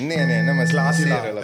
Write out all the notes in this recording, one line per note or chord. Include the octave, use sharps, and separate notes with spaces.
E3 A6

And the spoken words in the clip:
ne, ne, ne, Zlatila, zglasirala.